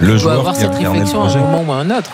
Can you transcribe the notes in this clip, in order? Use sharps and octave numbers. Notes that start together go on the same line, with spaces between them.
B3
C#4
D4
C#4